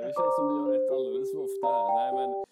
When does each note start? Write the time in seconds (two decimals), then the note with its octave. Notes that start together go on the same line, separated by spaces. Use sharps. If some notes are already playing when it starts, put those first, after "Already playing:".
Already playing: D5
0.16 C5 A#5 D6
0.41 D4
0.66 C5
0.91 G4
1.14 G4
1.39 G4
1.63 D5 F5 A#5
1.87 D5 G5
2.12 G4 G5
2.28 G5